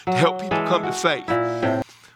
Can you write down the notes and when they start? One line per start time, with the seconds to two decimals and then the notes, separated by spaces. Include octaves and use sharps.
0.07 F#3
0.51 E3 G#3 A4
0.83 F#4
1.28 A#2 E4
1.62 A2 C3 G5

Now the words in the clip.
to help people come to faith.